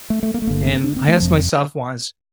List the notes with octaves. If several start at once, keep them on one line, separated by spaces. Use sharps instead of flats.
A3
A3
A#3
A3
G1 G2 D3 A#3
C4
D4
C4
A3
F1 F2 C3 F3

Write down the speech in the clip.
And I asked myself once,